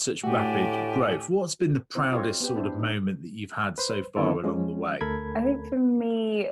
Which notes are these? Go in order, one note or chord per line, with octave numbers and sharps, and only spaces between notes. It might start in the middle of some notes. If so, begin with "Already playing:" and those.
A2 A3 D4 F#4 G4 G#5
C4 E4 C5
F4 G4 C#5 D#5
B3 G4
D4 E4 C5
D#4
B4 C5
D3 D#3 B3 C4 E4 A4
F3 G#3 C#4
D2 A3 A4 A#4 B5 G#6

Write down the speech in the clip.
such rapid growth. What's been the proudest sort of moment that you've had so far along the way? I think for me,